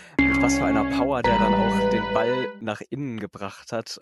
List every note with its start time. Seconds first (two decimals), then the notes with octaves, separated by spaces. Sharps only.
0.19 C2 C#4 C7
1.24 A1 G3 G#3 B4 A#5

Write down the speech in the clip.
mit was für einer Power der dann auch den Ball nach innen gebracht hat.